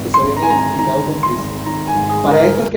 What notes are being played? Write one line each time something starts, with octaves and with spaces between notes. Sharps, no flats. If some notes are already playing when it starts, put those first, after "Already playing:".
Already playing: G#1
C6
G#1
A#5
G#5
G#1 A#5
G#5
D#3 A#5
D#3
C6
G#1
D#3 A#5
G#5
G#2
G#4
G#2
A#4
A#4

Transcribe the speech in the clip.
que se habían identificado con Cristo, para estos que